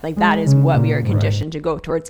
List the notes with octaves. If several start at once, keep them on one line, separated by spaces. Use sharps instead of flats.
G#3
C#3
A#2
G#2